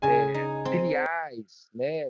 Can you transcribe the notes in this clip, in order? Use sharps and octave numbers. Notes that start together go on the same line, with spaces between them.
C#3 G#5
D#4
C4